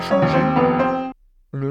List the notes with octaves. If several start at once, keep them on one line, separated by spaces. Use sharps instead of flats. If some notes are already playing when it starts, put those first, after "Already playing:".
Already playing: F1
C#4 C#5
D#2
C4 C5
F1 B3 B4
C4 C5